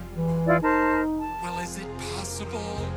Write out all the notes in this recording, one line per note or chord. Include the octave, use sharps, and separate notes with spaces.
E3
E4 F4 D5
D#4 A#4 C5 A5
A5